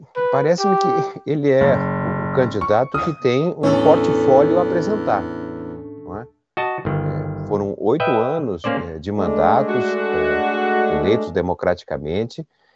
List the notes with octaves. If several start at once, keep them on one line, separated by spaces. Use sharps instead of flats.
B4
G4
F#1
C#6
D#6
E2 A2 A3 C#4 D4 A4 C#5 C#6
F#4 D#5 A5
G1 D#3
B4 D#5 E5 G5
A#3 C#4 C5 D5
G#3 A3 D4
F#4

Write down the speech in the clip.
parece-me que ele é o, candidato que tem um portfólio a apresentar. É? É, foram oito anos é, de mandatos é, eleitos democraticamente